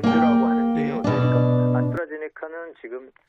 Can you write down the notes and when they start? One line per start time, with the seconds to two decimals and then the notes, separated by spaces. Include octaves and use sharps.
0.03 A#3 G5
1.04 B2 D4